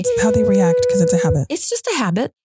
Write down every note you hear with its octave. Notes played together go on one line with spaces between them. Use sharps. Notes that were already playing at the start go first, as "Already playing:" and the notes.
B4
A#4
B4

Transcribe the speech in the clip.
It's how they react because it's a habit. It's just a habit.